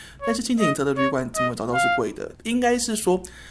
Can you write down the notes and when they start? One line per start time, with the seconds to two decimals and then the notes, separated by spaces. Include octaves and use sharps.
0.22 C#5
0.60 D#5
0.97 C#5
1.36 D#5
1.73 F5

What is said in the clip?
但是轻井泽的旅馆怎么找都是贵的，应该是说。